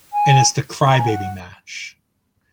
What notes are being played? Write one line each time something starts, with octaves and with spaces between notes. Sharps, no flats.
G#5
A#5
G#5
F#5